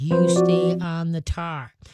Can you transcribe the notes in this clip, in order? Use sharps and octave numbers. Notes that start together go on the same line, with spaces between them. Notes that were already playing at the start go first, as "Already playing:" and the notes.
F3 C4 B4 C5
F#4 D5